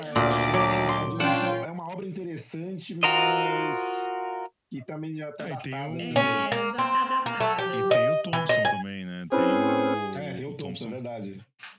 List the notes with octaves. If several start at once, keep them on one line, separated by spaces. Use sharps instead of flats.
D2 A#2 D6
F#3
C6
C#4 D4 F4 F#5 G5
F4 F#4 A#4 C5 D#5
C#4
A#3
C4
A#3
A3
G4
D#5
E3
D#4
G#5
C4 C#4 E4 G#4 B4 C5